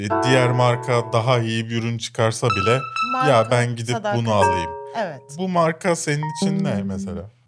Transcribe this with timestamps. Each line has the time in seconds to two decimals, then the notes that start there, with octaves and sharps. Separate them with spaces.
0.10 A3 E4 F#4
2.50 E6
2.96 E6
4.41 G#4 C#5 A#5
6.23 A#5
6.42 G3